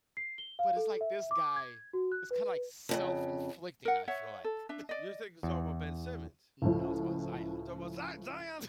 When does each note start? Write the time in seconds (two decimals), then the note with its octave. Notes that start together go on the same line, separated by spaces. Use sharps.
0.17 C7
0.38 G7
0.59 F5
0.77 A4
1.01 E5
1.31 D6
1.56 G#6
1.93 F#4
2.12 F#6
2.31 B4
2.89 F2 A2 C#3
3.85 A#4 F#5
4.08 C#5 E5 F#5
4.44 A4
4.69 D4 E5
4.89 D5 D#5
5.43 E2
6.62 C#2 A2 F3